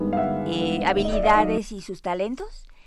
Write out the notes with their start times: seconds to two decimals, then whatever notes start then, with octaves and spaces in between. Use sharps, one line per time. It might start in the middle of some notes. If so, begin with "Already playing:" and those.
Already playing: G2 D#3 G#3 B3
0.13 F5
0.17 G1 E5 F#5
0.57 G2 D#3 G#3 B3
0.97 D#2 E5
1.05 D#5
1.12 D5 E5
1.23 D#5 F5
1.36 D#3 F#3